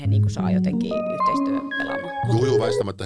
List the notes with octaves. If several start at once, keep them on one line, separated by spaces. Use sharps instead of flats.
G#2
F#3
A#3
D#5
C6
C#4
G#6
C#5
G#5
A#2
G#4
B4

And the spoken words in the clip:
he niin saa jotenkin yhteistyö pelaamaan. Joo, joo, väistämättä